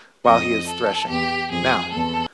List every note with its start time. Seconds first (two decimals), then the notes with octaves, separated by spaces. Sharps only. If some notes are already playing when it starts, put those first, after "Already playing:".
0.25 F2 D#5
0.67 A4
1.09 E2 G4
1.50 F2 G#4
1.92 E2 A4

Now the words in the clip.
while he is threshing. Now,